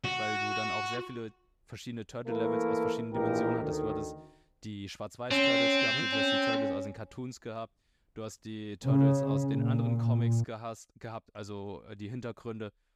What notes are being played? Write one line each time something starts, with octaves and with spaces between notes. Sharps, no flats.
F#4
E3 A3 A#3 E4 A#4
A#1 A#2 E3 D#4 G4 A#4
D2 D#3
C4 C#4
C#4
C#3
A#2